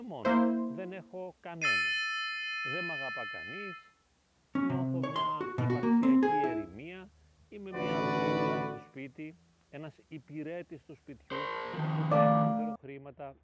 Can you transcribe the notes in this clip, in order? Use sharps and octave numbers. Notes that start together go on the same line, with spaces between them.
A#3 E4 C5
E6 A6 C7 D#7
C#4
C3
C#5
C6
F#4
B2
F#4
A#3
C4
G#4
E4
A1 D3 F#4 B4 D5
A#4 C5
D#3 F3
A3 D5 F5 D6